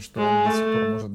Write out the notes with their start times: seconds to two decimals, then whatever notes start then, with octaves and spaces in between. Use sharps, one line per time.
0.17 G#3
0.46 A3